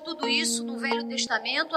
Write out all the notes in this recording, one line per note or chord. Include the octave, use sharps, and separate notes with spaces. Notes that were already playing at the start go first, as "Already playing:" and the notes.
A#3 A#4
A#4